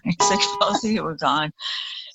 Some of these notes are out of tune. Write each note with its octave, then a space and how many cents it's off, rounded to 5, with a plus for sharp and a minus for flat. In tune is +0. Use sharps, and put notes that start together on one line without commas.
G#4 -40 B5 -5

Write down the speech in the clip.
he said, both of you were gone.